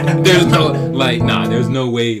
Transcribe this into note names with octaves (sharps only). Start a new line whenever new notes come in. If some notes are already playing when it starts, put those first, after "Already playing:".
Already playing: D3 E3
E3
C#3 E4
D3
C#3 A#3
E3
E3
A#2 A3
E3